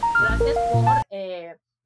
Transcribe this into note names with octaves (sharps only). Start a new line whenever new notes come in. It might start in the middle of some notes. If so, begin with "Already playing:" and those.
A#5
F6
A1
A#4
F5
A#2
A5